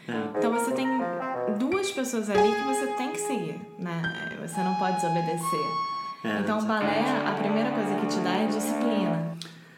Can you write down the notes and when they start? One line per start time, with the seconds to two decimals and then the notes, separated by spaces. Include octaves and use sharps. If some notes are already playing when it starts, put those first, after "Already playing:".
0.13 D3
0.34 G#2
0.52 A#4
0.70 C3
0.84 A#5
0.99 F3
1.20 C4
1.34 B2
1.72 D7
2.35 G#4 G#5
4.04 G6
4.54 G#5
5.43 C#6
6.82 D2 D3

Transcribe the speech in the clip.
É. Então você tem duas pessoas ali que você tem que seguir, né? Você não pode desobedecer. É, então o balé, a primeira coisa que te dá é disciplina.